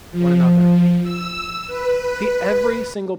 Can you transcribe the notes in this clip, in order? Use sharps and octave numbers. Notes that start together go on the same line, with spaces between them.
F3
E6
B4